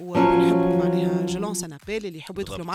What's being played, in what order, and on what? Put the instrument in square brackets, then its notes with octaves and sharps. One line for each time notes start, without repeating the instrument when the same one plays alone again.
[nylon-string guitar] F3 F#3 C#4 C#5